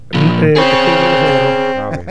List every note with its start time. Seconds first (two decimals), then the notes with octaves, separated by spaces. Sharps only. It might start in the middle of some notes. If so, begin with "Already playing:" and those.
0.14 A#2 F3
0.56 C4 G#4 C#5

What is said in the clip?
No, eh, es que yo creo que se borró. Ah, ok.